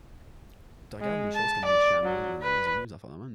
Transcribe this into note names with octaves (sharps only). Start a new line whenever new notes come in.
G#3
A5
D5
F#3
B4